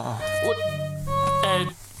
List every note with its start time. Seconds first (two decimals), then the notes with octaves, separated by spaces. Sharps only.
0.20 G2 D#5
0.65 D3 F#3
1.08 G2 C#5
1.52 D3 F#3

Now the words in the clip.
我呃，